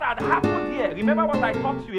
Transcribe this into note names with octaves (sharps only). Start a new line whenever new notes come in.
D3 C#4 F#4 G#4
D4 F4 F#4 G#4 D5
A3 A#4
B2 D4 C5 C#5 G5
C3 F#3 A#3 A4 A#4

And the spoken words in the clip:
had happened here? Remember what I taught you